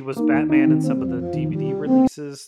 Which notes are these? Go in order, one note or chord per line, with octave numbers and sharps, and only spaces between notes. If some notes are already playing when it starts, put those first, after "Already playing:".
A#3 D#4
D#2
C4 D#4
D#3
A#3 C4
G3
F2
F3
F2 F3
D#3
F3 G3
C2
A#3 C4